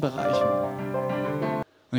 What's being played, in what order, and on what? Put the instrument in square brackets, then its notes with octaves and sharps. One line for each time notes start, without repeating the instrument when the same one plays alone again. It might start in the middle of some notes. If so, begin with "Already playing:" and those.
[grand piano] C3
[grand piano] G3 D4 [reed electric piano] F5
[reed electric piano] D5
[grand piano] C3 [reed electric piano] C5
[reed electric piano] D5
[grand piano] G3 D4
C3
G3 D4
[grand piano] C3 [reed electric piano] C5
[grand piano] G3 D4
D3
F3 A3 C4 A4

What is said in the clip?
Bereichen. Und